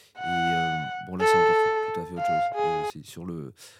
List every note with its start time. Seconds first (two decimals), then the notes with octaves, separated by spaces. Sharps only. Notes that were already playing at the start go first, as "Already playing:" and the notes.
0.19 F#5
1.20 A4
2.18 F5
2.55 G#4